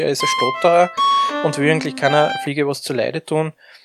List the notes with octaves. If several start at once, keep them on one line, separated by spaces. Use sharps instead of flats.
C6
E5
C#6
D4
C4
G5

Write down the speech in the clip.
Er ist ein Stotterer und will eigentlich keiner Fliege was zu Leide tun.